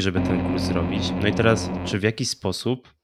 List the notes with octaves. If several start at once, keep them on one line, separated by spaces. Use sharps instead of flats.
F1 F#2 C4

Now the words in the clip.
żeby ten kurs zrobić. No i teraz, czy w jaki sposób